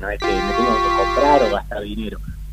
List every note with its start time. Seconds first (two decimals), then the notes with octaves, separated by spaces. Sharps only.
0.20 F4 G4 B6
0.54 C#6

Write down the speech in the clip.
no es que me tenían que comprar o gastar dinero,